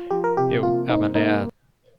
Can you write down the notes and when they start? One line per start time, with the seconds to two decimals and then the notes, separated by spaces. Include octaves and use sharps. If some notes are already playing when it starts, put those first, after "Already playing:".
Already playing: F4
0.10 F3 G4
0.24 A#4
0.37 C3 G4
0.63 A#3 F4
0.89 D#4 C5
1.15 A#3 D#4